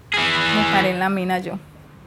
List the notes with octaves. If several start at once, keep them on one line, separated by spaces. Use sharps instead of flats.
E3 G#4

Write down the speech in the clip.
Me paré en la mina yo